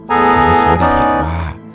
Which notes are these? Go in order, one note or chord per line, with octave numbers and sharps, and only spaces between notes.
E2 B3 G#4 A4 G#5 A#5
B3 C#4 D#4 D5